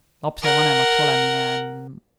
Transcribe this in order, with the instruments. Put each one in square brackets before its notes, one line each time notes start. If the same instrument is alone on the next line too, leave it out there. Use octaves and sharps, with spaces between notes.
[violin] A#4 F#5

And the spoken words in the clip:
lapsevanemaks olemine on,